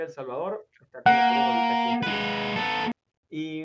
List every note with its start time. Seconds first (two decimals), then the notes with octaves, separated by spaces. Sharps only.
1.06 A#3 F#5
2.03 G#3 B4
2.56 B3 A4